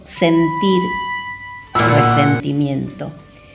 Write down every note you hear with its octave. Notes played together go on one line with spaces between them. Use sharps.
B5
A#2 F5 F#5 B5 E6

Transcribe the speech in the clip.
sentir resentimiento